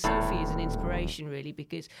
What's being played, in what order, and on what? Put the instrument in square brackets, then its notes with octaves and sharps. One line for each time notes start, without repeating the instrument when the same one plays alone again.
[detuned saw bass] D#1 [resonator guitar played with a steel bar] E2 A2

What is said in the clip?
Sophie is an inspiration really because